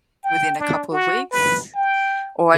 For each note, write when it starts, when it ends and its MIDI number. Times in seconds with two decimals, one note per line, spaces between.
0.24 0.57 79
0.60 0.83 62
0.92 1.22 66
1.31 1.59 71
1.75 2.34 79